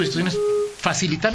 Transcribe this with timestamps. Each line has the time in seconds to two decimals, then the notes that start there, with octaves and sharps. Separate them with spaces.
0.03 G4
0.12 B3
0.22 C#4
0.32 G#4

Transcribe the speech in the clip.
de situaciones. Facilitar